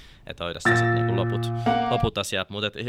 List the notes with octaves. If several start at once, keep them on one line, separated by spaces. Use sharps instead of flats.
A#2 E6 A6 A#6
A#3 F#5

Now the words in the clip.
että hoida sitä sitten niin loput, loput asiat, mutta